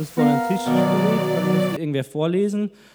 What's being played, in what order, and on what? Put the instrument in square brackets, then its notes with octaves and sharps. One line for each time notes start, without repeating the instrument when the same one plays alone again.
[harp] B3 A#4 F5
[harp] B2 D#3 [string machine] F#3 D5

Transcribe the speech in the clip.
es vor einen Tisch gelegt, dann musste irgendwer vorlesen,